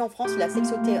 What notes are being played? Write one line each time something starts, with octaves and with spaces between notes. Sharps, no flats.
A2 G4
A#3 F4
A#3